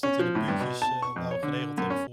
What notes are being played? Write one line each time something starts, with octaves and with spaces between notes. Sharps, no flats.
C#4
F3
A2
G2
B2
A5
C#6
F2
C#5
D3
F#2
C#4